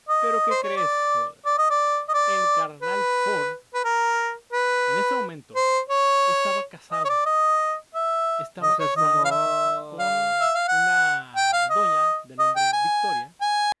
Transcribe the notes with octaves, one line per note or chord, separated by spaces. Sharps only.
D#5
C5
C#5
D5
D5
D#5
D5
D#5
D5
B4
B4
A#4
B4
C5
C#5
D#5
C#5
D5
D#5
E5
D#5
C#5
D#5
F5
E5
F5
E5
F5
F#5
G5
F5
D#5
D#5
G5
G#5
G#5